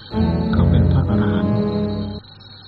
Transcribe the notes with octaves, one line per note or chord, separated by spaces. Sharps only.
B1 E2 B2 F#3 A3
C2 F2 C#3
C2 G2 E3 G#3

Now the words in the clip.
เขาเป็นพระอรหันต์